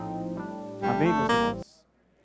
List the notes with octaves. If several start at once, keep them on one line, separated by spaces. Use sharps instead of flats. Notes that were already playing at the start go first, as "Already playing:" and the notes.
Already playing: A#1 A2 F3 C4 D#4
A2 G3 D4
G1 F2 D3 G3 A3 D4
A3
A1 A2 G3 A#3 C4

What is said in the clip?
Amém, meus irmãos?